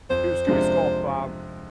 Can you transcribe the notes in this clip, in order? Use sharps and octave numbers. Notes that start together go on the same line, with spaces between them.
F2 C5
C3 F3 G#3 D4